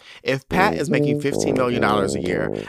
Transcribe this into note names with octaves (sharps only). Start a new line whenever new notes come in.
E2
D3
G#1
C#2
G#1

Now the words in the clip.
if Pat is making 15 million dollars a year,